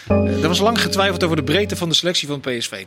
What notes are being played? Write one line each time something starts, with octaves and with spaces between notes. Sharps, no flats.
F#2 G#3 C4 G#4 D5 D#7